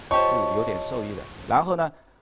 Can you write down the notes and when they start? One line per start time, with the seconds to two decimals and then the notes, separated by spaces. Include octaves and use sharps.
0.11 F4 G4 C5 C#5 D#5 A5 C#6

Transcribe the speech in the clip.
是有点受益的。然后呢，